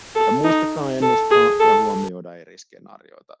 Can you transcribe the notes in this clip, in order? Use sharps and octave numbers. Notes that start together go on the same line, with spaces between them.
A4
D#4
A4
G#4
A4